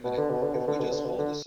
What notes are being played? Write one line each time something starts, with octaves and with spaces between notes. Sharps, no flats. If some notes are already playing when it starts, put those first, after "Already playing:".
B2
D3
B2
D3
B2
D3
B2
D3
B2
D3